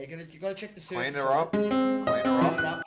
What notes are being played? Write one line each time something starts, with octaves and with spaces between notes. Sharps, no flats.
G#3
C4
D#5
C4
E3
F#6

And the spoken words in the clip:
you gotta you gotta check the surface. Clean her up. Eh? Clean her Clean up. it up.